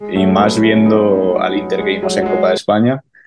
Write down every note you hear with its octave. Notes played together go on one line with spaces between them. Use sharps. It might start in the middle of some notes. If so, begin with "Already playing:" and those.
Already playing: G#3
F#3 A3
C#4
G#3 B3
A3 C#4
C#4
B3 D#4
F#3
F#3
G#3
F#3
F#3
G#3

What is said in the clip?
Y más viendo al Inter que vimos en Copa de España,